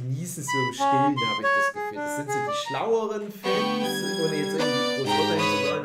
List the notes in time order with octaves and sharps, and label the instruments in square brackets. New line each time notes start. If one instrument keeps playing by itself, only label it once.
[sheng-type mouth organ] B5
C#4
C6
C#5
G#4
D4
G#4
D5
A#5
[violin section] B3 G5 C#6
[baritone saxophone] G3 [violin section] G#6
[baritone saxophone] B3 [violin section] D5
[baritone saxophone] G#2 [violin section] G4 G5 A#5
[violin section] B4 C#5 D#6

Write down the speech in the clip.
genießen so im Stillen, habe ich das Gefühl. Das sind so die schlaueren Fans, ohne jetzt irgendwie groß urteilen zu wollen,